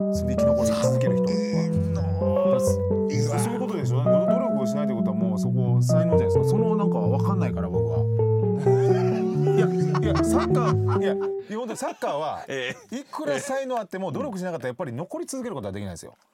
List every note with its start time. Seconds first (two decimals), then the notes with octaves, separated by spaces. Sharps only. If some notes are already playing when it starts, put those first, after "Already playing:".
Already playing: G3 D#5
0.15 E2
0.37 A3 D5
0.60 A3
0.83 B2 C5
1.06 F#3 B4
1.30 G#3
1.53 E3
1.76 F#2
1.99 F#2
2.21 G3 C5
2.36 C#5
2.45 G3
2.53 C5
2.67 F#2 B4
2.90 G3 A4
3.13 A#2
3.37 G3
3.59 G3
3.83 B2
4.05 F#3 D#5
4.28 A3 E5
4.52 G#3
4.75 G#3
4.98 F#3
5.21 F#3
5.44 B2
5.67 B2
5.89 F3 D#5
6.12 F#2 A#4
6.35 C3 A4
6.58 F3 A4
6.82 F3
7.05 A2
7.27 F3
7.51 E2
7.74 A2 A#4
7.96 A2
8.19 A2 A4
8.42 F#3 G#4
8.65 B2 G4
8.89 F#3 F#4
9.11 A3
9.35 D3
9.47 G4
9.57 F3 F#4
9.81 D3
10.04 E2 E4
10.19 E4
10.27 A3
10.35 F4
10.50 D#3 F#4
10.73 G#2
10.95 G3 G4